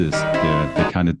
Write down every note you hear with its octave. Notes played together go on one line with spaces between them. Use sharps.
D#3 G3 D#4
C4 E4 C5
F#3 G#3 D4 D#4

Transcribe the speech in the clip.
ist, der, der keine